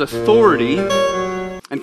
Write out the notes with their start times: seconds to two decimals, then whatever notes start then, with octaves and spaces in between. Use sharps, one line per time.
0.12 A#2
0.77 G3
0.90 C#5
1.13 F#3